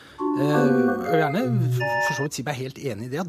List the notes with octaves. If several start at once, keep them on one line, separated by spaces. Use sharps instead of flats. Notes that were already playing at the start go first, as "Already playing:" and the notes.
D4 F4 F#4
A#3 B3 F#4 G4 B4 C5
G#4 F5
B2
D5 G#5 A#5 A6